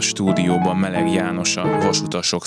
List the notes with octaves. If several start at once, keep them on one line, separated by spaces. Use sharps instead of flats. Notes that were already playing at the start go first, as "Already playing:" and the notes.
Already playing: A2 F#3 A3
D#3 G#3 E5
F#5
G#5
A2 E3 G#3 G#5
D#3 G#3 A4
G#4
A4